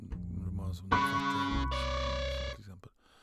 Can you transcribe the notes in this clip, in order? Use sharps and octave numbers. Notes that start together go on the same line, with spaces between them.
A1 F2
C#3 G3 B5 C#6 F#6
C2 B3
C#5 D5